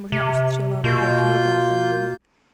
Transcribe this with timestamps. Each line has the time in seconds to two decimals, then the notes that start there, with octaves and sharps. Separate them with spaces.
0.12 C3
0.84 B2 A#3 F4 G6